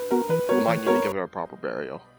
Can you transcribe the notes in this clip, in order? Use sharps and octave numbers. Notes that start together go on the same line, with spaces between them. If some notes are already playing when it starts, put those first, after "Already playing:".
Already playing: B4
B3 F#4 A#4
E3 B4
B3 F#4 A#4 C#5
E3
B3 F#4 A#4 C#5